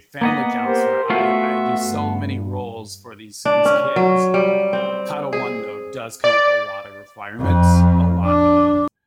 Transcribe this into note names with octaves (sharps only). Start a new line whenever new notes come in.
A#3 B3 D#5
G4 A#4 C5
A3 B3 F4 F#4 E5
G2
D4
C#4
F#3
G3
C4
G#4
D5
F2
D4